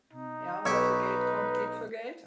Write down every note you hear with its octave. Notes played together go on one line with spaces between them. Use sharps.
D#4
B1 G4 B4 G5 C#6 E6 G#6